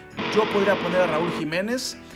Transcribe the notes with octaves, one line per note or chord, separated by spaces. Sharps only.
A3 A#3 E4 G#4 A#4